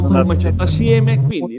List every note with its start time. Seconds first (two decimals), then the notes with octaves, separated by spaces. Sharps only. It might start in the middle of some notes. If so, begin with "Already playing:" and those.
Already playing: F#2
0.10 F#3
0.29 F2
0.49 F#1
0.68 D#3
0.87 C3
1.06 D3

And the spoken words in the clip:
mai mangiato assieme, quindi